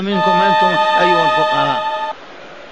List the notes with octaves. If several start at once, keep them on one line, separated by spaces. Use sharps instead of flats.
D#5 A5